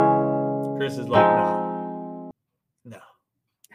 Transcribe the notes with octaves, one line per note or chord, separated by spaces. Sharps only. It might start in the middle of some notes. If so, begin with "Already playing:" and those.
Already playing: C#3 E3 G#3 C#4
F3 G#3 C4 D#4